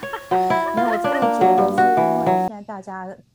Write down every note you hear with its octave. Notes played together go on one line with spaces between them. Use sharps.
C#5
F#3
E4
F4
D4
A#3
F#3
G2
F#4
E3
F#3